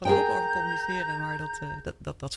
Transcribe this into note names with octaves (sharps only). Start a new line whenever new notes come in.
G#4 A#4 G5 A#5 G6